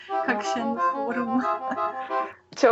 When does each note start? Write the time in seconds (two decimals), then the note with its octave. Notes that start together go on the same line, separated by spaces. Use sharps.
0.09 E4 G4
0.27 G#3
0.43 E4 G4
0.60 C#4
0.76 F4 C5
0.93 C#4
1.09 F4 C5
1.26 C4
1.42 F4 G#4 E5
1.59 C4
1.76 F4 G#4 E5
1.92 C4
2.09 E4 G4 C5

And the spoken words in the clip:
kakšen forum? Če